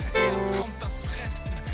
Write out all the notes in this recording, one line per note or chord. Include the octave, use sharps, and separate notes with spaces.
B2 G3 A4 C5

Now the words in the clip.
Erst kommt das Fressen,